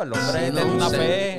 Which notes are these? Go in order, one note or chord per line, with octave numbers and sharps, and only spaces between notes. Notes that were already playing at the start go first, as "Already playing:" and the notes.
C3 A#3 B4
G#1 F#2 A#2 F#4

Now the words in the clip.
El hombre tenía una fe.